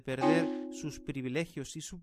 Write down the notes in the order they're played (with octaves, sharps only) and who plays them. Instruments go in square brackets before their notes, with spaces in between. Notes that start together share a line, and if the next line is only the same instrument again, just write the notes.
[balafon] C4 D#4 F4 C#5 G5 G#5